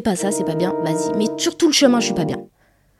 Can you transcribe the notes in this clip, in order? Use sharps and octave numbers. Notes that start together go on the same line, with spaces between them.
D3 D#4 E4 A#4
D3 G3 A#3 F4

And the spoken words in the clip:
pas ça, c'est pas bien, vas-y. Mais sur tout le chemin, je suis pas bien.